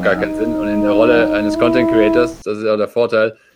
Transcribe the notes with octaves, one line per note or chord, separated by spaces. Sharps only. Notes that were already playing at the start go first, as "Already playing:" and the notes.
D#4
E4